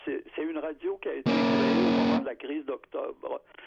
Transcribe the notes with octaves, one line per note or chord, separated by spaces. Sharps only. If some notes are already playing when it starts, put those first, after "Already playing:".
A#3 C#4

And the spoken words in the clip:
C'est une radio qui a été créée au moment de la crise d'octobre,